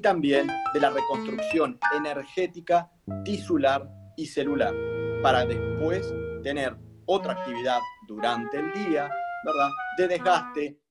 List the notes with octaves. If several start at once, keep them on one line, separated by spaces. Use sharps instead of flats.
E4
G5
E6
A4
A#5
A3
D#5
E7
G#5 A#5 D6 F#6 G6 A6
G2 E5
E2 A2 A#4
F#3
F#3
A#5
B5
G#4
G4
F5
D#6
F#5
B3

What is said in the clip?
también de la reconstrucción energética, tisular y celular, para después tener otra actividad durante el día, ¿verdad? De desgaste